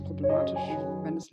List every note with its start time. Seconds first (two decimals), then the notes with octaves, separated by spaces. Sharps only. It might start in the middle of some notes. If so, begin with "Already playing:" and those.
Already playing: F#2 C#3 F#3 C#4
0.23 C#5
0.29 F#2 C#3 F#3 C#4 D#5
0.56 G#5
0.70 D#3 F#3 C#4 G#4 B4